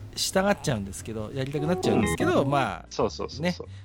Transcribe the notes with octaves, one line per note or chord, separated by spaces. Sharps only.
F#4
G#3 A#3 E4 F#4 G4
D#2 E3 G#4 C6 A#6
G#2 E3 F4 F#4 D#5
B2 C#4
E4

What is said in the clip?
従っちゃうんですけど、やりたくなっちゃうんですけど、まあ、そうそうそうそう。